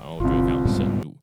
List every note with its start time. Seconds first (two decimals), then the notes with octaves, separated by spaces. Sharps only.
0.20 G1 C2 F4
0.65 G#2 B2 G3